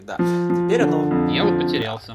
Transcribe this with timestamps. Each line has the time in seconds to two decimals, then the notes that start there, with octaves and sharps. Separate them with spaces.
0.19 F3
0.50 F3
0.80 D3
1.11 F2
1.42 F3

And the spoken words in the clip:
Да. Теперь оно... Я вот потерялся.